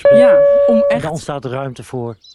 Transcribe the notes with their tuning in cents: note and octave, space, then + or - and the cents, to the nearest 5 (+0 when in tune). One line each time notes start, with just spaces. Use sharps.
C#5 +40